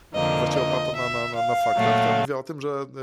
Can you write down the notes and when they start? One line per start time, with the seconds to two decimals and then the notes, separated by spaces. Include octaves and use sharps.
0.14 F2 D3 F3 A#3 D#5
0.54 D#5
0.94 E5
1.35 F5
1.76 A#2 F#3 A3